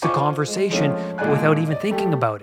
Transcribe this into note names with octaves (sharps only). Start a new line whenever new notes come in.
F4 C5 D#5 G#5 C#6 D6
G#3
F3 G#3 A3 C4 C#4 F4
A#2 D3 G#3 D5 G#5 F#6
D5 D#5
G3 A3 G4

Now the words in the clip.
the conversation, but without even thinking about